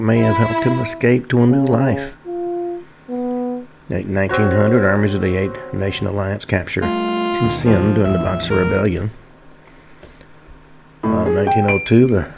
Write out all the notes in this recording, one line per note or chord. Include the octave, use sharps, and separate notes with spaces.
E4
C#3
F4
B3
C4 F#4 C#5
G3 A3 F4
D2 B2 D#3
F3
A1 E2 F3 E5
A#4
A2
G#4
G5
D7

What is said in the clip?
may have helped him escape to a new life. In 1900, armies of the Eight Nation Alliance capture Tientsin during the Boxer Rebellion. Uh, 1902, the